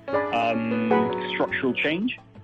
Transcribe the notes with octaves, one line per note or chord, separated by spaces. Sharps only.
C#4
D4 G#4 D5 G#5 B5
D4
C#4
B3
F#3 G#4 B4 F#5 B5
F#3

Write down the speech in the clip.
um, structural change.